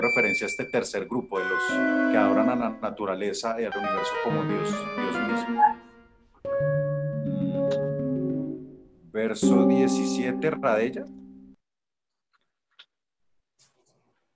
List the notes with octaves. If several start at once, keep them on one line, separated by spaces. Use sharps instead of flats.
D7
F#4 B4 C6
C4 D#4 C#5 E5
G5
D#5
B4
A#4
D#3
G#3
D5
B3
F4
A#3
C#5
D3
D#3
A3
C#4
C#4
C#5
G#4
D3
C4
F#4
D#4
G3 C4 C#4 G4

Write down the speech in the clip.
referencia a este tercer grupo de los que adoran a la naturaleza y al universo como Dios, Dios mismo. Mm, verso 17, Radella.